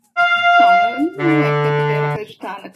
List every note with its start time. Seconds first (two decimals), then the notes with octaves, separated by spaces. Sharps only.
0.17 F5
1.18 D3